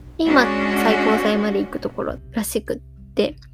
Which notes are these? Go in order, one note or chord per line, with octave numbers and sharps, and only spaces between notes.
G#3 C#4 D4 F#4